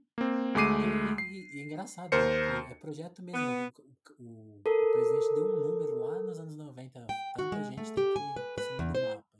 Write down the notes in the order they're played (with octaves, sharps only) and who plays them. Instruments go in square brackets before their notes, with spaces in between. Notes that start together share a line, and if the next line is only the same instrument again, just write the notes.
[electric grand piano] A#3 C4
D2 G#3 A3 D6 C7 D#7
C7
D#2 A#4 C5 C#7
[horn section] B3
[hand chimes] A4 A#4
[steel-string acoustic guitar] G5
F#4
G#3
A3
G4
G#5
B4
B4
E2
C5